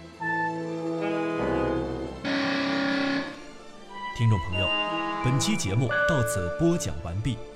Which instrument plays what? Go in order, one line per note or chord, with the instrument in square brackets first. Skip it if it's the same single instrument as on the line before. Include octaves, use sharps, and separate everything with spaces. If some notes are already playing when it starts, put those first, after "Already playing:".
[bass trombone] E3 [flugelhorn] A5
[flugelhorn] G#4
[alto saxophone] G#3
[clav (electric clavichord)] C2 B2 B3
[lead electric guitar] C#4 D#4
[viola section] B5
[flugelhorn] G#3 [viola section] D#4 [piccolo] F7
[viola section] E3
[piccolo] D7
[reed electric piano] D5 F#6 G#6